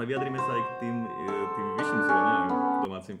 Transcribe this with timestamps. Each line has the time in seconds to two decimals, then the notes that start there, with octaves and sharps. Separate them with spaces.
0.16 F#4
0.38 C5
1.28 A4
1.78 D4
2.09 C#4
2.49 B3